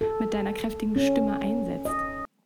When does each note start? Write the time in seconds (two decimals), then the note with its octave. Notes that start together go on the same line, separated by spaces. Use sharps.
0.01 A4
0.96 C#4
1.85 D#5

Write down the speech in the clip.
mit deiner kräftigen Stimme einsetzt.